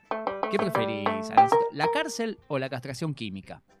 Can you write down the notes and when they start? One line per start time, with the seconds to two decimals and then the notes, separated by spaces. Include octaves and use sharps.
0.11 A3
0.27 G3
0.43 A3
0.59 A3
0.75 G3
1.06 A3
1.37 G4
1.52 A#4
1.84 A#4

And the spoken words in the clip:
¿Qué preferís, Alancito? ¿La cárcel o la castración química?